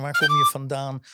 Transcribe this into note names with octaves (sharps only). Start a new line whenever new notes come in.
F6
G6
D6